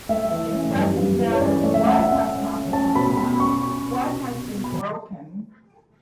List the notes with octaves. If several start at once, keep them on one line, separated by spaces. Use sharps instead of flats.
A3 E5
E3
C#4
G2
G2
E3
C#5
C#4 D5
A3
E5
A3 F#5
E5
C#4
C#4
A3
C#4 A5
B2 B5
B2 B5
C#4 C#6
C#4
B2
B2
B2
B2
B5